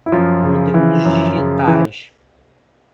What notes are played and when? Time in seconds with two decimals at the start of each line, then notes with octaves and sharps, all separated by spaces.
0.06 E4
0.12 F#2 F3 F4
0.43 C#3
0.74 E3
1.05 F#2
1.36 C#3
1.67 E3